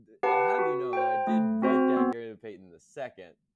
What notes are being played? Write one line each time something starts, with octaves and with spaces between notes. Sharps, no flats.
G4 B4 F#5 A5
F#4
C5 G5
A3
C4 F#4 C5
B3